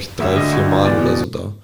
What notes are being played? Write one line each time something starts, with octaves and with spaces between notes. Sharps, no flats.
D2 E5
D3 D#5
D2
F3
E2 D5
B2